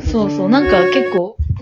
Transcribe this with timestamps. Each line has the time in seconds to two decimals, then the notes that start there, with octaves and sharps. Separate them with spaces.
0.18 D3
0.58 F#4 C#5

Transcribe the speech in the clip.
そうそう、なんか結構、